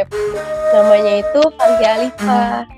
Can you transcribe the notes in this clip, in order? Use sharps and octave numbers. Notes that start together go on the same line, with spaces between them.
G#4
D#5
E5
G#3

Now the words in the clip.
Namanya itu Valia Alifa.